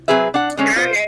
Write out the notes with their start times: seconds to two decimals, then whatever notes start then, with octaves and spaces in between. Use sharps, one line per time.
0.08 F#3 A3 C4 G#4 B4 E5
0.34 D4 F#5
0.57 D3 G#3 C#4
0.76 F4 C5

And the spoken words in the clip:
Ah,